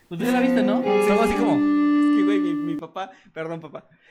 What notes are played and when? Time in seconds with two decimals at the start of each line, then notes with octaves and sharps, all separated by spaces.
0.20 F3 B3
0.84 G3 G#4
1.35 D4